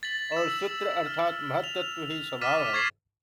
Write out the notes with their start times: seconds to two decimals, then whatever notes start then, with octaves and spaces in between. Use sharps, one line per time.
0.03 A6 B6 F#7
0.32 E6 E7
1.06 F6
1.64 F7
2.41 D6 F6 A6 B6 D#7 E7
2.73 C#6 G#6 A6 C7 E7 F#7